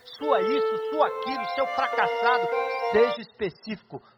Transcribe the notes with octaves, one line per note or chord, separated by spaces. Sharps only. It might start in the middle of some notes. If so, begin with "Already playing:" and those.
A4
A4
C5
G5
F5
D5
A#4
C5 G5
A#4 F5
D5